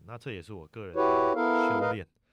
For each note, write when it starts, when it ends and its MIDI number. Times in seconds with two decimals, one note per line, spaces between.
0.96 1.33 64
0.96 1.33 66
0.96 1.33 67
0.96 1.33 71
0.96 1.33 73
1.35 1.79 59
1.35 1.79 64
1.35 1.79 69
1.35 1.79 70
1.35 1.79 77
1.80 1.91 70
1.80 1.91 71
1.80 1.91 75
1.80 1.91 77